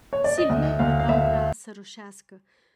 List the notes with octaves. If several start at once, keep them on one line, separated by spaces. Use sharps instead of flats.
C#5
D5
D#5
D2 E5
D2 F5
F5
D2 E5